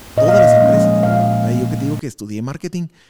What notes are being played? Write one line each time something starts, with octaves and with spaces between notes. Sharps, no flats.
A#2 D#5
F5
D#5
F3 G#3 C#4
A#2 F5